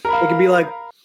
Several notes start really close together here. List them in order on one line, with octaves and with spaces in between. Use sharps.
A#4 B5 F5